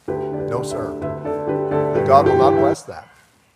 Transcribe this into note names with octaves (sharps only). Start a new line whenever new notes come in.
D2 G4 B4
D3 D5
G4 B4
D3
B4 E5
D2
D2 B4 E5
D3 A4 D5
D3 G4 B4
D2 A4 D5
G2 G4 B4
E3
G4
E3
E4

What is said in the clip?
No, sir. That God will not bless that.